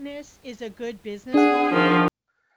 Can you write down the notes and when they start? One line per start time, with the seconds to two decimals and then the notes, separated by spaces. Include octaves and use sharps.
1.34 D4 G#4 F#5
1.73 D#3 F3